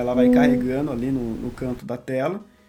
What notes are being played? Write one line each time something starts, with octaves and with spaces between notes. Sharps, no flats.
B3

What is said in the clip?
Ela vai carregando ali no, no canto da tela